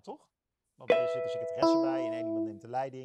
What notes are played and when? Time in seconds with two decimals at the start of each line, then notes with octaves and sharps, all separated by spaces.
0.90 B4 E5
1.62 E4